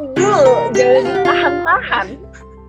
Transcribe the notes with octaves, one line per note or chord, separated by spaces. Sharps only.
C3 E3 A3 G4
A#4
G4
F4
G4
F4